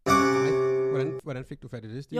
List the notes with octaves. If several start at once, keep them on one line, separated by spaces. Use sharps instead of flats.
C3 C#4 F#5 D6